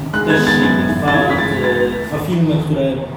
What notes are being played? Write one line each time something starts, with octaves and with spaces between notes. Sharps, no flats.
G#3 F#6
G#6
B3
A6
F#2 A6
E3
A6
E3 G#6
B6
G#3 A6
A6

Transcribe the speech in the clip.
też jakby dwa, e, dwa filmy, które